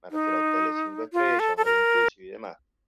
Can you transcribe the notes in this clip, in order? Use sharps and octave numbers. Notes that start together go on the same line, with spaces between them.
D#4
F4
A4
A4
A#4